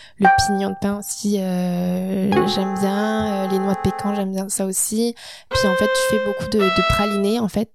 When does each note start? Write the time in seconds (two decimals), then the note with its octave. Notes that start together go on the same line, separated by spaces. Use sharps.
0.25 G5
2.32 A3 C4 F#4 G#4 G#5
5.51 C5
6.59 E5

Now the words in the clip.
le pignon de pain aussi, euh, j'aime bien. Euh, les noix de pécan, j'aime bien ça aussi. Puis en fait, tu fais beaucoup de, de praliné, en fait.